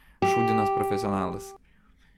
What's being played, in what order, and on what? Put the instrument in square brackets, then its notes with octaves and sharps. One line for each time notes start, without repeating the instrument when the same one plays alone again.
[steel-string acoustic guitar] G4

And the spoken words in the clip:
šūdinas profesionalas.